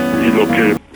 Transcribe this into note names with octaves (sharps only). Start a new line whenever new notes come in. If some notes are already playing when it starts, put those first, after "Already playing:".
Already playing: G2 E3 B3 C#4
G2 E3
G2 E3 A#3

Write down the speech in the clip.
y lo que